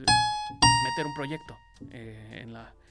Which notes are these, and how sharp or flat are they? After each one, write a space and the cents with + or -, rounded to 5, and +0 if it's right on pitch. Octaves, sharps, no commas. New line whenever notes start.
G#5 +25
A#5 +5